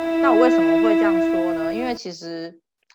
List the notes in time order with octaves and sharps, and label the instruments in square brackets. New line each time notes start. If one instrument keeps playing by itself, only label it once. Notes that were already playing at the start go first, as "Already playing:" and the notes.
Already playing: [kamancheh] E4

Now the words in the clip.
那我为什么会这样说呢？因为其实。